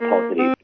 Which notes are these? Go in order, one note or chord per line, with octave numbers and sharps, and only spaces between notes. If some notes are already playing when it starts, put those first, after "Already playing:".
Already playing: A#3
C4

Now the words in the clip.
positive